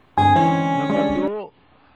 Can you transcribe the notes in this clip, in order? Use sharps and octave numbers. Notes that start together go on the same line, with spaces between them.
G2 D3 G#3 C4 G#4 G#5
E3 C#4
G3 G#3 D4 D5